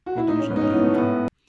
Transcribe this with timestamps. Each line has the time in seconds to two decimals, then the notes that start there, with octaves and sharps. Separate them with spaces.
0.06 F#4
0.18 E4
0.28 D#4
0.39 C#4
0.50 G#2 B3
0.56 D#4
0.61 C#4
0.72 E3 B3
0.83 A3
0.94 A2 B3